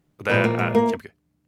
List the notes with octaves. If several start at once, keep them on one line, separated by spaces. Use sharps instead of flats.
A#2 F3 G#3 B3
A#3
G#3
A#3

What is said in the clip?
Og det er kjempegøy.